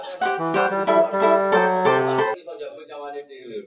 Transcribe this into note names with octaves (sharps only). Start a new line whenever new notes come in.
G4 C5 F#5
E3
G3 G4 C5 F#5
G3
G3 E4 A4 E5
G3
E4 A4 E5
F#3 A4 C5 G5 D6
C3 A4 C5 G5 D6
A4 C5 G5 B5